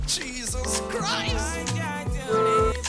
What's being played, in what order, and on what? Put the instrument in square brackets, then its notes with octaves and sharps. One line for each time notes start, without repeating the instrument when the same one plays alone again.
[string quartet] G3 A3 C5
A#2 E3 A3
F#2 B3 B4
[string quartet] B2 F3 A3 [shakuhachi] A4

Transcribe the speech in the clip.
Jesus Christ. I try to live,